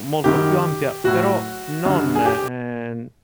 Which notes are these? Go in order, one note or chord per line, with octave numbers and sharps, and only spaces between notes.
F#2 D#3 G3 G4
A2 F#3 F#4
F#2 D3 G3
G#4
G4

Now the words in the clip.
molto più ampia, però non eh,